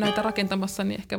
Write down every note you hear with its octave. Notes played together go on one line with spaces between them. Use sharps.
G#4 D5 G5